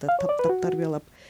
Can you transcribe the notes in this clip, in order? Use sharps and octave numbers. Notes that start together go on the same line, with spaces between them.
F5
C#5
D5
B4
F#4